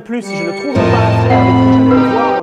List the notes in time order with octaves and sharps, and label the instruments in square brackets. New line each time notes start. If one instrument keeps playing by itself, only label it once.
[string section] G3 C#7
[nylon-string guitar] F2 A2 F3 [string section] A#4 D#5 A5
[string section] A3 B5 [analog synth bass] C4 [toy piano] F#5
[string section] D#4 G4 [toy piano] B4